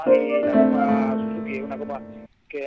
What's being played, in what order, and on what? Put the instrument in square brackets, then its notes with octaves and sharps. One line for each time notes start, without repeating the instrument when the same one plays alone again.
[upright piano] A#3 D4 [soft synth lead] C5
[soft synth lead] D5
[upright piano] D4
[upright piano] A3 C4 [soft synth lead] E5
[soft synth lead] F5
[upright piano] A3